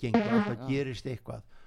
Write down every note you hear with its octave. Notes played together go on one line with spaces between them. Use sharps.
A#3
G#3
A#3
G#3